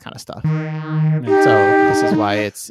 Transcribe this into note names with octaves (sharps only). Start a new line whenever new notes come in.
D#3
D#4 G4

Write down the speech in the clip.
kind of stuff. Yeah. So this is why it's